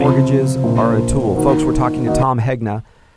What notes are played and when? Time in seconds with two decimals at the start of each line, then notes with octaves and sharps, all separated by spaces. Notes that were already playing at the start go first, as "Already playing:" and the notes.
Already playing: C#2 C3 F3
0.63 A#1 A#2 F3 A#3
1.35 D#3 A#3 D#4 F#4 A#4
2.07 D#3 A#3 D#4 F#4